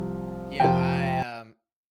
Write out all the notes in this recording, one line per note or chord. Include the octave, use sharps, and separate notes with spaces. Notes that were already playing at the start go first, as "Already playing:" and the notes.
Already playing: C2 C3 F3
F2 C3 F3 G5